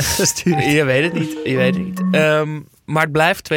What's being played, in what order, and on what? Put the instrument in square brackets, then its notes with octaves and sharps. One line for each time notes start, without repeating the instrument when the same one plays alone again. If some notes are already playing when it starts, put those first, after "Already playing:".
[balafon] A#5
G5
B4
D#4
A#4
F#3
F#3